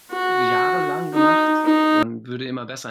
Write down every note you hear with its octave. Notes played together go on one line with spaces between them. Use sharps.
F#4
D#4
D#4